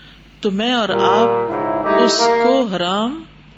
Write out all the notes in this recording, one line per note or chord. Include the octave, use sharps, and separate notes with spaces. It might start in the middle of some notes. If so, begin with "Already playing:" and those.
A#2 G3
C#2 G#2 E4
G3 A3 D#4 E4 G4
A#3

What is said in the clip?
تو میں اور آپ اس کو حرام